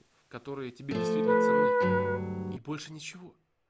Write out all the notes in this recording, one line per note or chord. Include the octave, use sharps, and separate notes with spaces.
F3 A3
B4
D2 G2 F#3